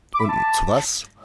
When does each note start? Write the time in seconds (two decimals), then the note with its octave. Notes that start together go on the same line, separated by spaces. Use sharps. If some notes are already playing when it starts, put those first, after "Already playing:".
0.13 D6
0.18 B5
0.23 E5
0.29 A5